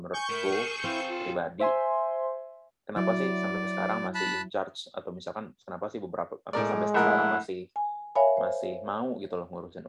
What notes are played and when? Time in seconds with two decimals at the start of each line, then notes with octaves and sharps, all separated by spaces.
0.13 G#5 C#6 G6
0.30 A2 E4 A#4
0.53 G#4 A4
0.84 C4 E4 F5
1.09 F4
1.60 C5 E5 G#5 C6
2.96 F#3 E4 D5
4.15 A5 B5 F#6
6.53 A2 G#3 A#4 D5
6.94 A#1 A3 E4 A#4 F#5
7.76 G#5
8.15 A#4 C#5 E5 F5 G#5 B5
8.37 C5